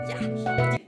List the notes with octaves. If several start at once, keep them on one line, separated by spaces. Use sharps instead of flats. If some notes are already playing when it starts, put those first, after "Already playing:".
Already playing: B2 D5 F#5
A3
F#5
B2 B4 E5